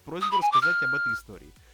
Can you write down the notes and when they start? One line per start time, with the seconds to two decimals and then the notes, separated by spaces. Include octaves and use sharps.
0.21 D#6
0.31 B5
0.41 G#5
0.52 D6
0.62 F6